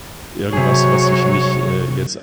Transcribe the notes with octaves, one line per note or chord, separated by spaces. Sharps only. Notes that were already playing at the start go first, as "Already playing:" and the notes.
C3 F#3 G#4 C#5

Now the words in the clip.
irgendwas, was ich nicht äh, jetzt